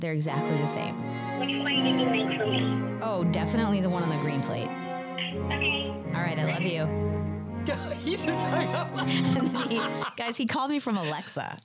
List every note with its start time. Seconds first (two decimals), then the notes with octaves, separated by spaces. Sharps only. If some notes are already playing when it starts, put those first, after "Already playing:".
0.25 D#3 F#3 A#3 F4 G#4
0.98 A#2 F#3 C#4 G#4
1.69 C3 D#3 F#3 C4 F4
2.41 A#2 G#3 C4
3.14 F2 D#3 G#3
3.86 C#3 F#3 A#3 F4 A#4
4.58 F3 C4 F#4 C5
5.30 F2 C#3 G#3 C#4
6.02 C3 D#3 F#3
6.74 F#2 D#3 G#3
7.46 F#2 F3 A#3
8.18 C3 F3 C4 D#4 F#4
8.90 C#3 F3 C4
9.62 D#3 A#3 C#4 G#4